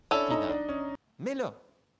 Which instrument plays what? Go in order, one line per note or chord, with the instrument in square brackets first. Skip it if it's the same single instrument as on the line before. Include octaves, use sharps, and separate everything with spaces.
[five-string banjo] C#4 E4 A4 [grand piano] D4
[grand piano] D#4
D4
C#4